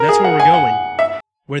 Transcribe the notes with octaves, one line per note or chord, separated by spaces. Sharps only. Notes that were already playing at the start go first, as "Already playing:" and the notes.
Already playing: A#4
G#4
F#5
G#5
F#5
E5